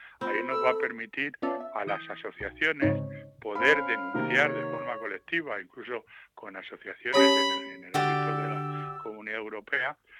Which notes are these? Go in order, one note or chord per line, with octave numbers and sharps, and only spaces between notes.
C4 F4 B5
A4 E6
B3 C#4 F4 D5 E5 A5
E5
E3 D#6 G6
B1
D2 G#2 C#3 C4 D#4 C#5
C#4 C5 F5 B5
C3 D#3 A#3 A#4
C#5
C#4 G4 C#5 B5
D3 F#4 G4 D5 E6